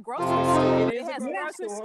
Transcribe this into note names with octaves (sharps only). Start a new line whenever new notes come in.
F2 C3 F3 F4
F4
F4
D#4